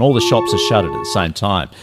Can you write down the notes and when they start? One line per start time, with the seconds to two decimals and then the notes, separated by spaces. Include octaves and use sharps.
0.08 D6
0.17 F4 A5 C#6
0.48 G#4